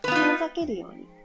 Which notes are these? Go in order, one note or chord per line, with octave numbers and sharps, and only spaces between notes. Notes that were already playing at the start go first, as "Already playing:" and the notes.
B3 D#4 F4 B4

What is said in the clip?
遠ざけるように、